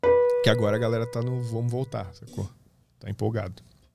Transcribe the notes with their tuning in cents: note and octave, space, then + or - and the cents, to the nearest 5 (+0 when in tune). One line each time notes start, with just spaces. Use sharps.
B4 -20 D5 +0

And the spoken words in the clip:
que agora a galera tá no vamos voltar, sacou? Tá empolgado.